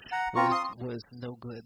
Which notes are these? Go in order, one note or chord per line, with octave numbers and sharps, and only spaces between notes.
F#5 A#5
C4 F4 A#5 C#6
C6 D#6